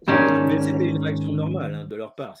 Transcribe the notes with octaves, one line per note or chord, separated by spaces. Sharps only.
G#2 D#3 C#4 D4